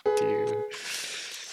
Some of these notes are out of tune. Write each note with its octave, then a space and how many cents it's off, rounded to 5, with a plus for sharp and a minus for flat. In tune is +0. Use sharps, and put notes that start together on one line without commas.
G#4 +20 B4 +0